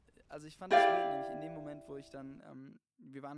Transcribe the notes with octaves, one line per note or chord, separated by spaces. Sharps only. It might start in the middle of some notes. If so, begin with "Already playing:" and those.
E4 G4 D5 F5